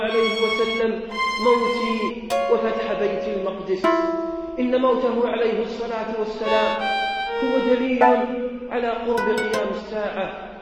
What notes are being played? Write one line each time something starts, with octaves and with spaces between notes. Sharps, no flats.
C#6
C6
C6
F4 C#5
E4 F4
C#5 A5
G5
A#4
B4 E5 F#5 A5
B4
F#5
C5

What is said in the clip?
عليه وسلم موتي وفتح بيت المقدس. إن موته عليه الصلاة والسلام هو دليل على قرب قيام الساعة.